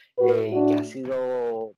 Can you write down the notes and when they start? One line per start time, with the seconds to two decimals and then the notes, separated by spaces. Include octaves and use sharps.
0.19 A2 A3 F#4 B4
0.52 D4 F#4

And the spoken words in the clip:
eh, y que ha sido